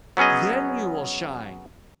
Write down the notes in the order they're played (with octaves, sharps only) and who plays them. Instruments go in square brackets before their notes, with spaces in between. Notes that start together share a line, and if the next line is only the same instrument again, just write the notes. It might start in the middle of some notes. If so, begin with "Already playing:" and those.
[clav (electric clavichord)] F#3 B3 C#4 G#4 D#5